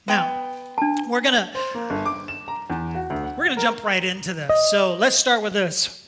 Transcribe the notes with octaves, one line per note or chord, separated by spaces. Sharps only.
B3 G5
D4 A5
C5
A#3
G1
D6
E7
A#5
E2
F#4
D2
F#5
A#4
D#5